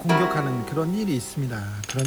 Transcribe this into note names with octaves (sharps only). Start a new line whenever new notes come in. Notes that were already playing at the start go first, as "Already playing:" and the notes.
G3 C4 E4 F#4 A#4